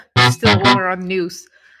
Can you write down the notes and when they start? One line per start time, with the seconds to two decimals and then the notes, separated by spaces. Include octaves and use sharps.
0.17 B2
0.45 G#2
0.65 B2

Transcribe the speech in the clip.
just still when we're on news,